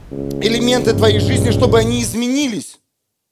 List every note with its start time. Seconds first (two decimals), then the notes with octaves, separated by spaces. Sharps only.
0.12 C#2
0.83 A#1 G2